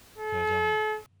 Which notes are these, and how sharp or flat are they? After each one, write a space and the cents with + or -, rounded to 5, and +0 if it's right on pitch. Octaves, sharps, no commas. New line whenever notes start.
A4 -40